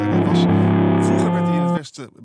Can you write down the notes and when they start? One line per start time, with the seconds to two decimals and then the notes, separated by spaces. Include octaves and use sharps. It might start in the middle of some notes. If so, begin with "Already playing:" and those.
Already playing: G#2
0.12 F3
0.26 F#3
0.30 F3
0.48 G#2